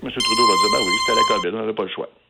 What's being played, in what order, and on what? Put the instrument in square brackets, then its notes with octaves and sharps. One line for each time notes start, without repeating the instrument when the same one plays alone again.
[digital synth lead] C6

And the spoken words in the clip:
M. Trudeau va dire, ben oui, c'était la COVID, on n'avait pas le choix.